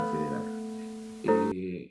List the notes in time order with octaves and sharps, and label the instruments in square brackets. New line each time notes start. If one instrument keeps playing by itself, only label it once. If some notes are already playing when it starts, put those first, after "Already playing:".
Already playing: [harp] A3 B3 [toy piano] B4 F5 B5
[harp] A3 [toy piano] E4 A4 C5